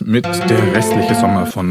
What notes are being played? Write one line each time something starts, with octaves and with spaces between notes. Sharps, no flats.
F3
F#3
G3
A3
A#3
A#3